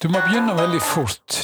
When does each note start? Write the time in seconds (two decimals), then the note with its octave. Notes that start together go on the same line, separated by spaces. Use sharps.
0.13 F#3 G3 F#4
0.33 D3 F3 B3
0.57 E3 D#5
0.83 D4 A4 C#5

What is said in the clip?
Du må begynne veldig fort.